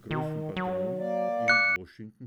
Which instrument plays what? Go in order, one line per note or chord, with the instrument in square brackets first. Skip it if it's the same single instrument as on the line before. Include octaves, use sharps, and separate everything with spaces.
[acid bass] D#3
F#3
[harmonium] A#3 D5
[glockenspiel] D6 F#6 C#7